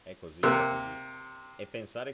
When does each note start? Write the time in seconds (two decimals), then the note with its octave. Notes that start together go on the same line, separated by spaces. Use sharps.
0.43 C3 A#3 E6 F#6